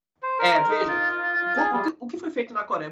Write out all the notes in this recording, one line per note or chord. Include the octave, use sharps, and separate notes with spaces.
C5
A#4
D#4
F4
F4
F4
G#4
G3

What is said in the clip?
É, veja, o que, o que, foi feito na Coreia?